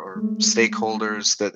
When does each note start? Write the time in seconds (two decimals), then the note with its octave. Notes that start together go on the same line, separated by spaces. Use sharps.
0.16 G#3 A3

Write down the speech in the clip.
or stakeholders that